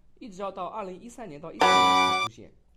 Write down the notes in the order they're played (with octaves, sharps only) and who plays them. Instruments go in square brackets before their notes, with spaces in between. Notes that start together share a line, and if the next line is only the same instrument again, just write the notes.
[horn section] F#2 B5 [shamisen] F#3 [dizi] F#5 [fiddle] D6